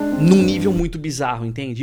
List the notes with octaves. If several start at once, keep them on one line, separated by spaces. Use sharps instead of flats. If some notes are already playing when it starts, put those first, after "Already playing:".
Already playing: G#3 D4
C4
G2